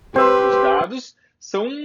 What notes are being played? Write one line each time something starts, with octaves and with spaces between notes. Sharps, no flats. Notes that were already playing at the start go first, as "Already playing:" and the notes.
C4 G4 B4 C5 E5 C6